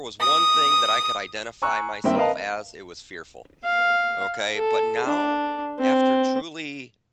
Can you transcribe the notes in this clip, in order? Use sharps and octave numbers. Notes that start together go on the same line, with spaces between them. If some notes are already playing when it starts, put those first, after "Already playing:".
D#6
G#5 A#5 C#6 E6 F#6
G2 D#3 A#3 C4 E5 G5
A#4 B4 D#5 F5 A5
F5
A4
D4
C4